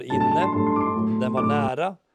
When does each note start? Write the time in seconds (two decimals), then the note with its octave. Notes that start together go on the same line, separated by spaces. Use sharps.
0.10 G2 F#3 A3 A5
0.20 A5
0.31 A5
0.42 C6
0.53 G2 F#3 A3 C6
0.66 C6
0.76 D6
0.81 C6
0.95 A2 F#3 A3
1.37 A2 F#3 A3 D6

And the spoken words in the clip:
inne, den var nära